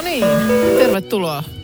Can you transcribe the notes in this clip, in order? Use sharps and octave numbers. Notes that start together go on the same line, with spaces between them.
A3 D5
B4
E4 G4
C5